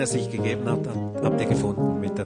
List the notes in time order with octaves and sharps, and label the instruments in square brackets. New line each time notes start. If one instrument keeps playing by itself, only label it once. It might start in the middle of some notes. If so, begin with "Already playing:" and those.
Already playing: [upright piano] G#3 A#3
[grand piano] A#2 G3
[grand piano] G#2 [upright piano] G#3
[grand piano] D#3 G3
G#2
[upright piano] C#4
[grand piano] D#3 G3 [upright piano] C4
[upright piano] A#3
G#3
[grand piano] C#2 [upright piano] G3
[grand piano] C#3 G#3
[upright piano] G#3
G3